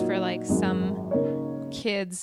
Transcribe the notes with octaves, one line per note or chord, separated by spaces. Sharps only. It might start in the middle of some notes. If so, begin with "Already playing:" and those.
Already playing: A#2 F#3 D#4 F#4
G#1 F#2 D#3 G#3 F#4
C#3 A#3 D#4 A#4 C#5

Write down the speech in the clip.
for like some kids